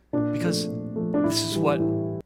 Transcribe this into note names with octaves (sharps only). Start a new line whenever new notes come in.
A#2 D4
F3 A3
A#2
F3 A3
D4
A2 E4
E3 G3
A2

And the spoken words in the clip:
because this is what